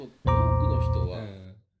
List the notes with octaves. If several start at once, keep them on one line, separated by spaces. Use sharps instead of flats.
B1 E2 A#2 C5 A#5 D6